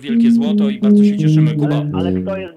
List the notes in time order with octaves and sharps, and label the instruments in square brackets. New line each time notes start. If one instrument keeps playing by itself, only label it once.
[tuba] A#3
G#3
G#3
D#3
D3
F#2